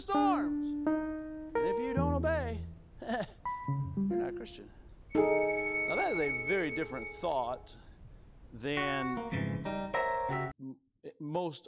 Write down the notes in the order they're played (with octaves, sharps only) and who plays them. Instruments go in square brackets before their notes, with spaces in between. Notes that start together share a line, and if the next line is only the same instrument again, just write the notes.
[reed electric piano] D4
D#4
A#4
E2
B5
C#3
F2
G3
F4
[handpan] D#4 [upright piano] G#4 A4 [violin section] C#7
[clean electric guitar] F#4
A#3
F2 G#2 C#3 E3
G3 D#4
A#4 C5 C#5 E5 F#5 A#5
C#3 F#4 G4 E5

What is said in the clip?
storms. And if you don't obey, you're not a Christian. Now, that is a very different thought than most